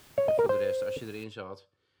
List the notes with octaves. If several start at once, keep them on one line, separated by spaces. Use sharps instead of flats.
C#5
D#5
A#4
C5